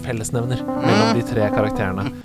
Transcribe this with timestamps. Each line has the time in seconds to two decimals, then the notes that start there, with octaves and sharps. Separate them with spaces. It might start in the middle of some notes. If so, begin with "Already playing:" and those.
Already playing: F2 C3 E3 B3
0.36 C4
0.44 D4
0.52 C4
0.60 D4
0.68 C4
0.76 D4
0.84 C4
0.91 D4
1.00 C4
1.29 B3
1.41 C4
1.53 C4
1.64 C4
1.75 F2 D3 B3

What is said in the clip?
fellesnevner mellom de tre karakterene